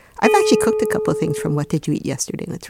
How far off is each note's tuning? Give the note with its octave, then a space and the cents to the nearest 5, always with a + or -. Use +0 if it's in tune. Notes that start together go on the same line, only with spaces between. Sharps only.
A4 -40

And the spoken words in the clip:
i've actually cooked a couple of things from what did you eat yesterday and it's